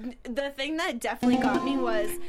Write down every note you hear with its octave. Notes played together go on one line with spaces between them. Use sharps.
B3
C4
C4
F4